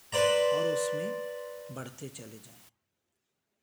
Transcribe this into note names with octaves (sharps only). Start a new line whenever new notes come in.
B4 C5 D5 A#5